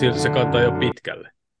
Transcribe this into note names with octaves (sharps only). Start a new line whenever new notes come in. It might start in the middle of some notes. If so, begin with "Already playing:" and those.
Already playing: F#2 D3 A3
D3
F#2
D3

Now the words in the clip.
se kantaa jo pitkälle.